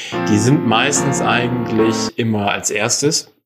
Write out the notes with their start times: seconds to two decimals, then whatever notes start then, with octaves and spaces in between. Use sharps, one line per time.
0.12 A#2 F3 C4
0.95 D#2 C#3 F3 A#3
1.78 A2 A3 C4 D#4 A#4